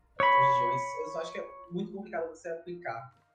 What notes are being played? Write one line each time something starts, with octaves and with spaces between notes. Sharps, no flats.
C#5 B5